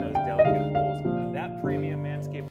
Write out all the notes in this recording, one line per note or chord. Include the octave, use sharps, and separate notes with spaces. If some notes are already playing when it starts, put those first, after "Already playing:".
Already playing: G1 F2 D3 G3 F5
G5
D#5
D2 D3 G#3 D#4 F5
F5
C2 A#2 F3
G1 G2 D3